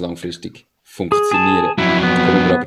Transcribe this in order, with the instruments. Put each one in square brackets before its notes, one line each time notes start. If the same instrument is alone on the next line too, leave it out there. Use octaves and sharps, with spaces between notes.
[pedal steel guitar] G#4
G#4 A5
[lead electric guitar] F2 F#3 [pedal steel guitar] E4
[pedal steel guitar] B3